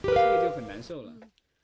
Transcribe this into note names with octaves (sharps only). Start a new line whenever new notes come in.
G4 A#4 B4 F5